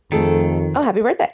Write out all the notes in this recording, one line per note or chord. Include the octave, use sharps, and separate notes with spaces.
F2 D#3 A3 G#4 A4